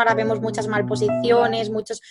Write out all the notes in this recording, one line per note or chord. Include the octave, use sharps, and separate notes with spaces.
B2 C#5
B2
G#3
B2
B2
B2
B2 E5
G#3
E5
B2 G5
G#3